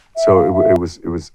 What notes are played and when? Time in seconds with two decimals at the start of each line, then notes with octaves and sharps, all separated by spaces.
0.16 E5
0.35 F5
0.53 E5